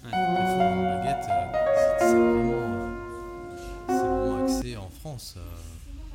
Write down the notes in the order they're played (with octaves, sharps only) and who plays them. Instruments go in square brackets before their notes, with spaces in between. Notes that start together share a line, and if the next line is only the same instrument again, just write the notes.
[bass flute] F#3 [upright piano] F#5
[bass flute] F3
[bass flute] F#3 [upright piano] F#5
[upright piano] F5
F5
F5
D#5
C#5
D#5
[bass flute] A#3 [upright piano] F4
[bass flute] C4 [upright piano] F#4